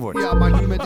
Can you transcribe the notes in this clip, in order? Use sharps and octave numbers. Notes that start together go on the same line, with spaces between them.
C#4 A#4 B5 D#6 G6
A1 F3 A4 B4 A5
G3